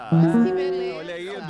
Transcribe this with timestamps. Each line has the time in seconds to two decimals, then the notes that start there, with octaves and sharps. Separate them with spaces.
0.12 E3
0.23 E4
0.34 A#3
0.45 F#4